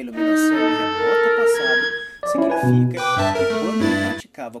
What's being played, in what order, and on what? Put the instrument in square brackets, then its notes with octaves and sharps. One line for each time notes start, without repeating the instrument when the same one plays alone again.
[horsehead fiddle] D#4
[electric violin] A4
[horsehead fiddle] A#4
[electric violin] G#6
[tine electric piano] D5
C#4 E4
B4 G#5
B2
[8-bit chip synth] B4 G5 D6
G2 E5 A5
A#4
A3
G2 E4 A6